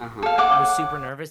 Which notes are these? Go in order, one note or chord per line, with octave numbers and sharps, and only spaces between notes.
A4 F5
C#5 F#5 D6